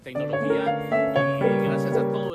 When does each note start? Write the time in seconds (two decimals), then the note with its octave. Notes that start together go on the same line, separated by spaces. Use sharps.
0.15 D3 D5
0.33 C#5
0.40 A3 C#4
0.50 A#4
0.66 D3 F5
0.91 A3 C#4 E5
1.16 C#3 C#5
1.41 G3 A#3
1.66 C#3
1.92 G3 A#3